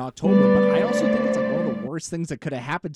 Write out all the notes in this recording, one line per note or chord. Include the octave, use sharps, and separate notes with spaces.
D2 G3 B3 B4 D5
C5